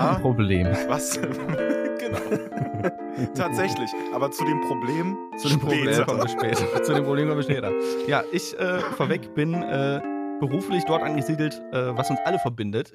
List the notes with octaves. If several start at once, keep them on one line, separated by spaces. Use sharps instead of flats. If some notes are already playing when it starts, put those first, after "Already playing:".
Already playing: D5
A3 D4 G4
E5
C4 E4 A4 D5
C4 E4 A4
C5
A#3 E4 A4 D5
A#3 E4 A4
A3 D4 F4 A4 F5
A3 D4 F4 A4
D4 F4 A4 A5
G5
A5
D4 F4 A4
C4 F4 A4 A#5
C4 F4 A4
A3 E4 A4 A5
A3 E4 A4
A#3 F4 A4 G5
A#4
C5
A#4
A#3 F4 A4 C5
C4 G4
C4 G4 A#4
D4 A4
D4 A4 C5
A3 E4 G4
A3 E4 G4 F5
D4 G4
D4 G4
G5
F5
A#3 F4 A4 E5
A#3 F4 A4
D4 A4 G5
F5
G5
E5
F5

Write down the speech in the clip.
habe ein Problem. Was? genau. Tatsächlich. Aber zu dem Problem. Zu dem Problem später. kommen wir später. Zu dem Problem kommen wir später. Ja, ich äh, vorweg bin äh, beruflich dort angesiedelt, äh, was uns alle verbindet.